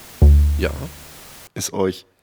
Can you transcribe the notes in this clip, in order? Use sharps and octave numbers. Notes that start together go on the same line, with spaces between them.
D2